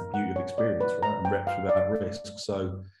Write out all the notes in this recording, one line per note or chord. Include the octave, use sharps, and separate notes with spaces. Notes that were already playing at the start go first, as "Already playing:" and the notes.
Already playing: A#4
F#5
C#5
D5
B4
A#5
G5
F5
D5